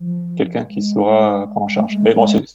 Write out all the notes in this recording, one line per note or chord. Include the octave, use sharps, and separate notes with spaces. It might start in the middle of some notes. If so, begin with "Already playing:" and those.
Already playing: F3
G#3
G#3
A3
G#3
A3
G#3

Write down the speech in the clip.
quelqu'un qui saura prendre en charge. Mais bon, c'est